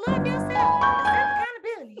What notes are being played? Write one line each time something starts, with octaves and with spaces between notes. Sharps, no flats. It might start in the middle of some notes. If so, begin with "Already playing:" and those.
G1
G#5 B5
C#6 G6
G#5 G#6